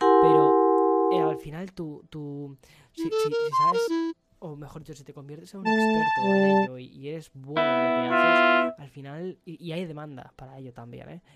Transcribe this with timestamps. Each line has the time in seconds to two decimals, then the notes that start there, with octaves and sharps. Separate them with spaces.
0.01 E4 G4 A#4 F#5 G#5 C6
2.98 E4
3.11 A4
3.31 A#4
3.52 C6
3.73 A#4
3.89 E4
5.65 A3 A5
6.21 G3
7.57 B3 E4 E5
8.11 F4 E5